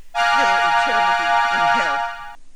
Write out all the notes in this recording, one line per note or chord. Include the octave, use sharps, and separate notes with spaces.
F5 G#5 A#5 D6 F6 F#6